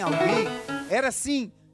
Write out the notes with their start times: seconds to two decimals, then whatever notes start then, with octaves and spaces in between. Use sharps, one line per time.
0.06 D4
0.11 A2 E3 E4
0.20 F#4
0.29 G#4
0.32 B4
0.36 A4
0.46 B3
0.68 C#4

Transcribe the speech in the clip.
alguém era assim,